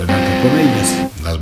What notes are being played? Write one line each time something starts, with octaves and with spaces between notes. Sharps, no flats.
G2 F3 C4